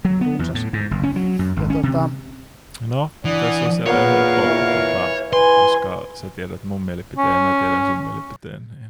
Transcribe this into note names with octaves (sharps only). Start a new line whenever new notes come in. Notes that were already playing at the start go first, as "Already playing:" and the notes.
F#3
B3
E2
A2
G#2
F#1
C#4
F#3
F#2
G#1
C#4
C3
E3 D4 F#5 D#6
E2 A#2 B3 A#4 C#5 F5
E3
E3 B4 G#5 C6
C#4